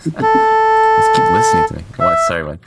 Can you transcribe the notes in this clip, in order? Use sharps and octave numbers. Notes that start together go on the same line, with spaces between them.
A4
E5